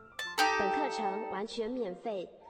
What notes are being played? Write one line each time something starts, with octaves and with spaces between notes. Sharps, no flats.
A5
D#4 G4 A4